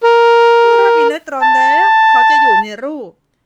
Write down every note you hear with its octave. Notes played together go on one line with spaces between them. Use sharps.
A#4
A5